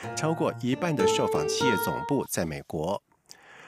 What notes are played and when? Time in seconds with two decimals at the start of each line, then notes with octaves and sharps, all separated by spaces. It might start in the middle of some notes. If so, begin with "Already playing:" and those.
0.03 A#2
0.73 D4
0.99 A4
1.35 G4
1.60 A#4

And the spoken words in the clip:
超过一半的受访企业总部在美国。